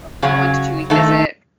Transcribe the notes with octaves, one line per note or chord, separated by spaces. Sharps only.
C#3 F#3 C#4 G#4
D#3 A3 D#4 A4